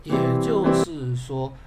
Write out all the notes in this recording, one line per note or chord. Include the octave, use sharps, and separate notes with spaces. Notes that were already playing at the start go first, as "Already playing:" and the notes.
E3 G3 C4 E4
E3 G3 C4 E4